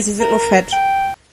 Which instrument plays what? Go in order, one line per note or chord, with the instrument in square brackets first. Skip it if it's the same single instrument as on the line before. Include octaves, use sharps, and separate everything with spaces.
[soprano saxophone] A#4
G5